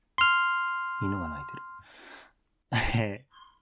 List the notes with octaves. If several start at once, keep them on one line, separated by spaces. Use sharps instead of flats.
C6 F6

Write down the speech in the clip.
犬が泣いてる。え